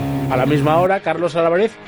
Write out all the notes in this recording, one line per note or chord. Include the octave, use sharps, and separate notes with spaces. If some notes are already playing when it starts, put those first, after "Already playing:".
Already playing: C#2
C3
A#3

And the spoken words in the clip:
A la misma hora, Carlos Álvarez